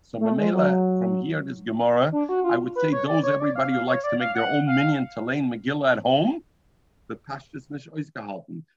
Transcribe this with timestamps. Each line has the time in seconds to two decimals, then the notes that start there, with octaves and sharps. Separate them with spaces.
0.21 A3
0.37 G#3
0.53 F#3
2.12 D4
2.29 F#4
2.44 F4
2.75 B4
2.92 C#5
3.08 D5
3.23 C#5
3.40 D5
3.56 F5
3.71 F5
3.88 C#5
4.04 D5
4.20 F5
4.35 F#5
4.67 F5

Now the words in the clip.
So Memela, from here, this Gemara, I would say those everybody who likes to make their own minion to lane Megillah at home, the Pashtus Nish Oizgehalten.